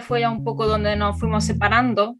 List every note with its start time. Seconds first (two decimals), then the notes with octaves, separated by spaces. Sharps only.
0.10 C#3
0.38 C#3
0.67 E2
0.95 E2
1.23 E2 E3 A3
1.51 B2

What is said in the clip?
fue ya un poco donde nos fuimos separando,